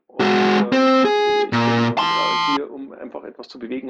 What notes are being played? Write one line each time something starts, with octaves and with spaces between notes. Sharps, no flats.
G#3 F#4
C4
G#4
A#2
A5 C6